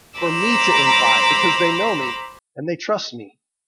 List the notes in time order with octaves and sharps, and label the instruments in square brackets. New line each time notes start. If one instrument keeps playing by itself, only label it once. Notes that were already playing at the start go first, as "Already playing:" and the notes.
[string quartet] C5 A#5 B5 D6 E6